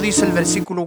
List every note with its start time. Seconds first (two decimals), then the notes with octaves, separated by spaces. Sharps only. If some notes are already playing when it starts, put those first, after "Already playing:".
Already playing: D2 D3
0.17 F3 D#4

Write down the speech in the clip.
dice el versículo